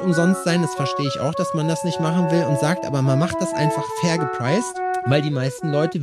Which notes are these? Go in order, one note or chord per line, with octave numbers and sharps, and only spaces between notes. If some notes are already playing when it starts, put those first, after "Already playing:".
Already playing: C#4
F#6
F#4
E6
F#4
B5
C#5 C#6
C#5 E6
C#5 C#6
C#5 A5
F#4
C#5
E4
E4
E4
E4 B5
A5
A4
B5
A4
B5
F#4 E6
F#4 B5
F#4 F#5
F#4
B4
F#4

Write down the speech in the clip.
umsonst sein. Das verstehe ich auch, dass man das nicht machen will und sagt, aber man macht das einfach fair gepriced. Weil die meisten Leute